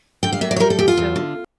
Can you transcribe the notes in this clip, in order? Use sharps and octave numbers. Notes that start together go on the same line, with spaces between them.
D3 G5
F5
A#3 E5
D5
C#5
G3 A#4
A4
E2 G4
F4
E2
D3